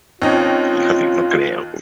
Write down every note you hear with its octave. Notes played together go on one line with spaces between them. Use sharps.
D#2 C4 C#4 D#4 F4 C#5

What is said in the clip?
Híjole, no creo.